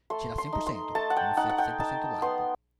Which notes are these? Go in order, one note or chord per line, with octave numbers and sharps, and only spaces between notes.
A3 C6
C6
D#4
C6
A3 A5
F#5
G5
D#4 F#5
F#5
G5
D#4 A5
B3 C6